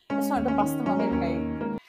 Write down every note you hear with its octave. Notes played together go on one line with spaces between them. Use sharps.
G#3 C#4
D#2
C#4
D#3
F#3 C#4
A#3
D#2 C#4
D#3
G#3 A#3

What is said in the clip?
E sonra da bastım Amerika'ya gittim.